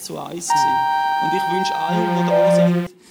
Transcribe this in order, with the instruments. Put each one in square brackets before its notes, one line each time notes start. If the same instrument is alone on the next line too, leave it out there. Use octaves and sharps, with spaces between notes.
[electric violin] G5 [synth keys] A#5
[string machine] F3
[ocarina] D5